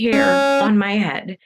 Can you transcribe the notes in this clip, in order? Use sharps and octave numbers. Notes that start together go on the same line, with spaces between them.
C#4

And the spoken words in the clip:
hair on my head.